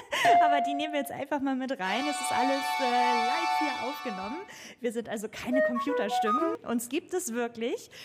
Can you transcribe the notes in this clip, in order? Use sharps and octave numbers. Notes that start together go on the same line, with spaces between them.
F5
F#5 A5 C#6 D6 E6
D#5
C#6
B4
F#5
D#6
E4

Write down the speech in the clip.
aber die nehmen wir jetzt einfach mal mit rein. Es ist alles äh, live hier aufgenommen. Wir sind also keine Computerstimmen, uns gibt es wirklich.